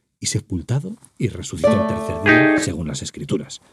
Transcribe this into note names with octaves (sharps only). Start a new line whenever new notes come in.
A3 D5
D#4 G4 G#4